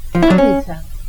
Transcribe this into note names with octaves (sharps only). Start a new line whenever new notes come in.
F3
E4
F#3
C#4